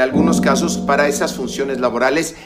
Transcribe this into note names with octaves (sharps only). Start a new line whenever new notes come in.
E2 F#3 G#3 A#3 C#4 D4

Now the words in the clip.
algunos casos para esas funciones laborales,